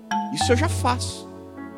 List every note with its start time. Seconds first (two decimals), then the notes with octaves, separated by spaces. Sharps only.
0.11 G#3 A5
0.41 F#2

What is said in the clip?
isso eu já faço.